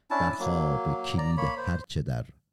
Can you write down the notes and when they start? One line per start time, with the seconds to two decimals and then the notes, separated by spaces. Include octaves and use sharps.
0.11 C#4 D4 E4 A5
0.39 F#3 A#3
1.18 D5 A#5
1.37 A#3 C#5 B5
1.57 C5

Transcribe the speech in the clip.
در خواب کلید هرچه در